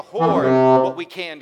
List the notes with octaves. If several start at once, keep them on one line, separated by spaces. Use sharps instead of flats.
E3
F2
F#2
C3